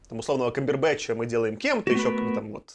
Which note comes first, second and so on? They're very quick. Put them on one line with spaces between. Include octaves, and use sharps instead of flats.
F#4 A3 B3 B4 A#4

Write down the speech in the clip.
Там, условного Камбербэтча мы делаем кем-то, еще ну, там вот...